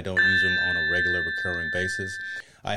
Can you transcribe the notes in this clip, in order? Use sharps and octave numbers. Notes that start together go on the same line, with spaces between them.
G6 A6